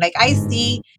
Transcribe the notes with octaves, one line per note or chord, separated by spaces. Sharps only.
G1 G#2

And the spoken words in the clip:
Like I see